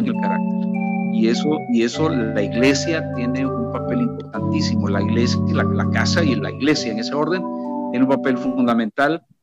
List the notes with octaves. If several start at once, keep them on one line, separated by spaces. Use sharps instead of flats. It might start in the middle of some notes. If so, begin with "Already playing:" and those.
Already playing: C3 F#3 A3
A5
G5
F#5
F#2 D3 G3 C4 E5
D5
C5
F#4
G4
A4
G2 D3 F#3 A3 E4
E4
F#4
G4
F#4
C3 G3 B3
E4
D4
F#4